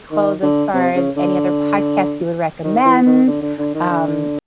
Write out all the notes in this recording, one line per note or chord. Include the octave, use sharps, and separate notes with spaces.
D#3
D3
C3
C#3
D3
D#3
E3
D#3
D3
D3
D3
D#3
D3